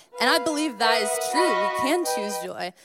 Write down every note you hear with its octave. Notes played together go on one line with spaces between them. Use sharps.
B4 F5
A#4 B4 E5 F#5 D#6
F#4 D#5 F5 B5 C#6
B4 D#5 G5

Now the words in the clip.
And I believe that is true. We can choose joy.